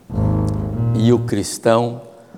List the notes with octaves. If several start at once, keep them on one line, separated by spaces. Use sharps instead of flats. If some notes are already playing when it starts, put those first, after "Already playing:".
G#1 D#2
A#2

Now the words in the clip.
e o Cristão